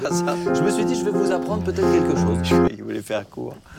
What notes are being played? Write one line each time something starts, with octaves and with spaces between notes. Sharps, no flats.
F3
C4 F4 G#4
F3
C4 F4 G#4
F2
F3 C4 F4 G#4
F2
F3 C4 F4 G#4